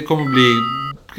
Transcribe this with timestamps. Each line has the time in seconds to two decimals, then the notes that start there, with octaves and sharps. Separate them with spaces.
0.19 B6
0.27 E6
0.34 D#6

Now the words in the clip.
kommer bli